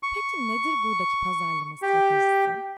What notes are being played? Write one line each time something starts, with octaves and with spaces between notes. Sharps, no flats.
C#6
G4